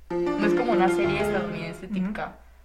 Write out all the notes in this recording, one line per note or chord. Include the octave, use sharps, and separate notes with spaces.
F3
D4
F3
F4
F3
F4
D2
G#3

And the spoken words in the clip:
no es como una serie estadounidense típica